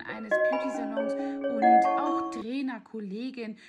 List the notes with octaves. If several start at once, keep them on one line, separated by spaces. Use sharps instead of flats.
B4
F#4 D#5
B4 G#5 B5
C#4
G#4 C#5
C#4
G#4 C#5
E4 D#5 F#5
A4 C#5 A5 C#6
E4 C#6 E6